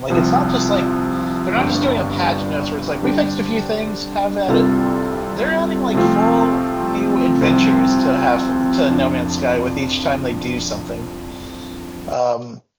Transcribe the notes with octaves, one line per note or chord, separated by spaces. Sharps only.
C2 C3 F3
G1 G2 G3 D4
D3 G3 D4 G4 C5
C2 C3 G3 F4 A4
C3 F3 A3 C4 F4
C2 C3 F3 C4
F2 F3 D4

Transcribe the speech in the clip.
Like it's not just like they're not just doing a patch notes where it's like we fixed a few things, have at it. They're adding like full new adventures to have to No Man's Sky with each time they do something. Um,